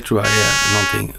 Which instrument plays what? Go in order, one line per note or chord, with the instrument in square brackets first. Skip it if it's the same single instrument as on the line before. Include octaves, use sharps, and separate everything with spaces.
[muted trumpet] C#4